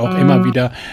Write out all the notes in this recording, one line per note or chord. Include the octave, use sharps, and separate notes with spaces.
F#3